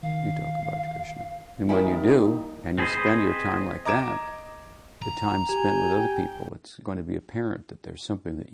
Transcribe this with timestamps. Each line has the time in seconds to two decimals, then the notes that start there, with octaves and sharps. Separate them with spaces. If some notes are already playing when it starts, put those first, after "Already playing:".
0.03 D#3 F5
1.69 D#3 G3 A#3 D#4 E4 A#4 G5 G#5
2.78 C4 G#4 B4 C5 D#5
3.85 D#5 A#5 D6 G#6 D7 E7
5.02 A#5
5.49 G4 G5 G#5